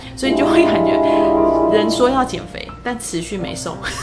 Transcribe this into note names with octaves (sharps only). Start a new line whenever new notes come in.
G#3 D4 E4 F4 G4